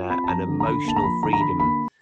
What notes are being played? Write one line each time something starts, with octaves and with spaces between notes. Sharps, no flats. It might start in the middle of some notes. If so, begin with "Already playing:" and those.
Already playing: F4
C4 B5
A5
F3 A#5
D3
A#5
D3 B5
A#3 A5
A#5
F3 B5
D3 A#5
A#5
D3 B5
A#3 B5